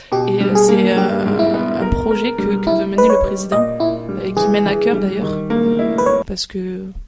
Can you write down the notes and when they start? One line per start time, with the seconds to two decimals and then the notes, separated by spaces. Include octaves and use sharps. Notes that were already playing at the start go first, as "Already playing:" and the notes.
0.12 B2 G4
0.41 G3
0.55 G#4
0.68 A#3
0.97 G3 G4
1.25 G#2
1.39 E4
1.54 B3
1.82 A#4
2.11 A#4
2.38 G3
2.67 G3 E4
2.95 D#4 B4
3.10 C#5
3.24 G4
3.52 A#2 D#5
3.80 A#2 E4
4.09 G3
4.37 E3 G#4
4.65 E3
4.93 G3
5.22 D#3
5.50 A#3
5.79 E4
5.98 B4
6.06 C#5